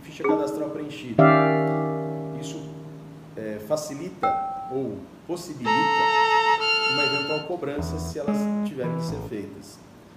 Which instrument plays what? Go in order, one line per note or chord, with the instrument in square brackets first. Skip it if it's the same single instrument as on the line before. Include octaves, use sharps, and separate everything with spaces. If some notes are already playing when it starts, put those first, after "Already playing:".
[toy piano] D#4 G#4
[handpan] D#3 C#4 G4 D5 E5 F5
[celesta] G5 E6
[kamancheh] A4 A#5
A4 F6
[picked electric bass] E2
G#3
E3
A1